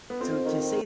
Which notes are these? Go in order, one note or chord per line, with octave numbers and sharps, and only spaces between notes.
B3
F2 C4
D#3